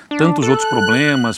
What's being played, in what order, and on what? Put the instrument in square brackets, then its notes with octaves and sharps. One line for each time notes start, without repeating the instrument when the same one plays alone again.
[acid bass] D4
[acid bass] A4 [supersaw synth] F#6